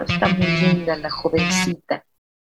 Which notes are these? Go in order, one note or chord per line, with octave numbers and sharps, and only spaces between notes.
F3
F3
E3
F3
F#3